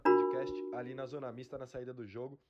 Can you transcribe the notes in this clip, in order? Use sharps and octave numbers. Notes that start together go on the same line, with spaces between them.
D4 F4 F#4 A#4 B5